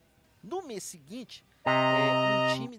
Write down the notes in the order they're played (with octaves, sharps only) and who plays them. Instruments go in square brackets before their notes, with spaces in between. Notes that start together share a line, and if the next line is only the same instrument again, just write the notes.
[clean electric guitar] C3 [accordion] D#5 A#5